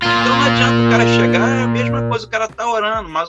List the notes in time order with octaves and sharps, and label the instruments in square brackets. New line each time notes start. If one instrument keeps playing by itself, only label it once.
[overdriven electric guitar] A#2 F4